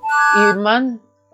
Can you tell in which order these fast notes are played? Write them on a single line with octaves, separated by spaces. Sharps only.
A5 F#6 D6 G#6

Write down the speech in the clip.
iman